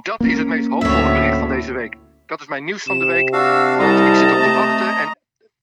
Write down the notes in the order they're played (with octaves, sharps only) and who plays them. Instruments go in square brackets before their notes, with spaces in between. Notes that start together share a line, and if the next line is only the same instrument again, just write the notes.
[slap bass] A#3 C#4
[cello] D2 [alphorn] A2 [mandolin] C#5 E5
[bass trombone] C3 [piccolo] E7
[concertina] D4 F#4 F5 [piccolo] E6
[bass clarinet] C2 [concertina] D#5 A#5 [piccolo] A5
[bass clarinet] A3